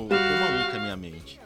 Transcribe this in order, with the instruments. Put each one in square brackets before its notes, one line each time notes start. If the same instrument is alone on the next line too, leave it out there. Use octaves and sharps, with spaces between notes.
[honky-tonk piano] G3 E7 [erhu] F#4 [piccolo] F5